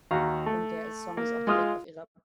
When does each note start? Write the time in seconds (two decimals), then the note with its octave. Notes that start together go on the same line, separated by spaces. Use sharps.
0.11 D#2 F#4 F5 A#5
0.46 A3
1.17 A#3
1.47 G#3 F4 D#6 F6